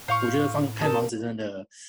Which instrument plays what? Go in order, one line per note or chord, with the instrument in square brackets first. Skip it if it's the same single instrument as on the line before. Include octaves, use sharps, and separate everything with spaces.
[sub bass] A2 [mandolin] C5 F5 C#6
[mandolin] D#4 A4 [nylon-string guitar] A#4 A5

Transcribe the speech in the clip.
我觉得房看房子真的，